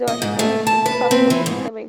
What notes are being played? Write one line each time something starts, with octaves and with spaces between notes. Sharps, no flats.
D#5
G#2
A3
A5
B4
C4
E3
G#2